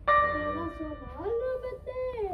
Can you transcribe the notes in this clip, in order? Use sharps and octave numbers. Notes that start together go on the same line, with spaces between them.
D5 D6 A#6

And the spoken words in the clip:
تیرا سونا لب تے